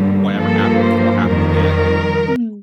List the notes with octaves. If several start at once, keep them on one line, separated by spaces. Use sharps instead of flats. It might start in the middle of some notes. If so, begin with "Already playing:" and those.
Already playing: G2 D3 G3 A#3
G2 F3 A#3 A4
C5
F2 D#3 G3 A#4